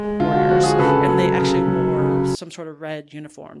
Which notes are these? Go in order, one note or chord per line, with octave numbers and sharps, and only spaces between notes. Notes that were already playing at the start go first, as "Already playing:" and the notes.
Already playing: G#3
D3 F4
F#4
F3 F#4
F#4 G#4
C#3 A4 B4
F#3
C#3
F#3
C#3